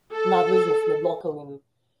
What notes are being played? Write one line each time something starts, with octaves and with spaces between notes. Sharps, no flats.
A4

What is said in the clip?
nadležnost nad lokalnim